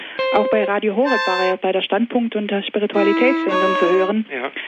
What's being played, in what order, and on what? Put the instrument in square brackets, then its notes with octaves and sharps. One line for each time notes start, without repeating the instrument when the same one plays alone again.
[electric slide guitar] C5
[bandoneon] C5 [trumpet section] A5
[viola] E4
D#4 C#5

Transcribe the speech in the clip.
Auch bei Radio Horeb war er bei der Standpunkt- und der Spiritualitätssendung zu hören.